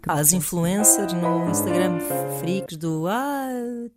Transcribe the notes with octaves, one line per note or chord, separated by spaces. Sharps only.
E4 C5 D#5 F#5 G5
E4 B4 D#5 F#5 B5
G#2 C#4 D4
D4 F4 D5
C#3 C5 F5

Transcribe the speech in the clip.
Que as influencers no Instagram, freaks do ah,